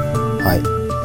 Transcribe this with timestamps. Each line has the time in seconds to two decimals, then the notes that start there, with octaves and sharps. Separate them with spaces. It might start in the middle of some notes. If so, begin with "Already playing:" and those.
Already playing: F#2 C#3
0.13 A#2 A#3
0.44 A#2